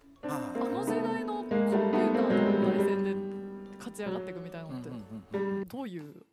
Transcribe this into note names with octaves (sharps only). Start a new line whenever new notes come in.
C4 D4
A#3 C4
A3 B3
G#3 A#3
G3 A3
A3 B3
A#3 C4
F#3 G#3
G3
F#3
G3
F#3
G3